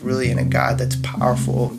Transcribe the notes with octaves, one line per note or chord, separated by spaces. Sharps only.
A1 A#2 G#3 B3
F2 C3 F#3
D#2 C3
C#2 C3 G#3 A3